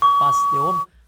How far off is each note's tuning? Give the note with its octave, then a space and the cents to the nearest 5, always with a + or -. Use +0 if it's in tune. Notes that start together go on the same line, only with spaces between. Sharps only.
C#6 +35